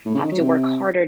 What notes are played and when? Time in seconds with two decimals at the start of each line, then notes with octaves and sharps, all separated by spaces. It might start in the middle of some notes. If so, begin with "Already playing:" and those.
0.06 A2
0.14 C#3
0.23 D#3
0.32 F#3
0.40 C3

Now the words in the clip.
have to work harder